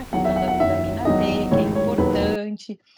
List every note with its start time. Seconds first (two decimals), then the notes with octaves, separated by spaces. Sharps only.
0.13 E2 D#3 F#3 F#5
0.25 E5
0.36 F#5
0.48 F#5
0.60 F#1 F#2 D#3 E5
1.05 E2 D#3 F#3 D#5
1.51 A1 G#2 D#3 C#5
1.75 C#5
1.98 E1 D#2 D#3 F#3 B4